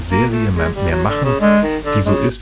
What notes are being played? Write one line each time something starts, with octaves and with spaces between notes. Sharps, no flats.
A#3
A3
G#3
G3
F#3
D3
C#3
D3 G#3
D#3
D3
C#3 G#3